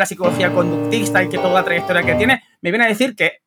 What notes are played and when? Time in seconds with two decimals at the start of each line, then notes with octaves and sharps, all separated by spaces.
0.24 A#2 D3 D#3 A#3
1.36 G4 A#4 B4 C#5 E5 G5
1.78 G4
2.02 F2 B2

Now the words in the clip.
la psicología conductista y que toda la trayectoria que tiene, me viene a decir que